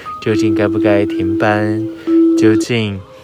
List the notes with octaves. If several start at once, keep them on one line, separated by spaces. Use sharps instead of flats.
D#6
E4
E4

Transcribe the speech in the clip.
究竟该不该停班？究竟